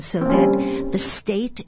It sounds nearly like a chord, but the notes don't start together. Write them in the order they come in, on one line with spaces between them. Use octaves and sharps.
C4 A#3 C#4 G3